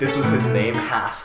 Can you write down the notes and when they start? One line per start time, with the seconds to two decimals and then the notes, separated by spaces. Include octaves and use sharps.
0.04 C#4 G#4 A4
0.23 A2 D#3 E3
0.40 B2 A3
0.61 G2
0.74 D#4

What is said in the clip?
this was his name Has